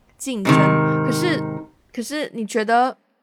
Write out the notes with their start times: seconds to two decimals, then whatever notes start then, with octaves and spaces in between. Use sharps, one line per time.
0.45 G#2 C3 D#3